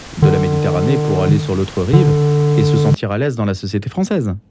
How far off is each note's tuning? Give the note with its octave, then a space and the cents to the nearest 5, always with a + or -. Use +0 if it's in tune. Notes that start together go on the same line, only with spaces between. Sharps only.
D3 +30
D3 +5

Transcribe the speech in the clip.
de la Méditerranée pour aller sur l'autre rive et se sentir à l'aise dans la société française.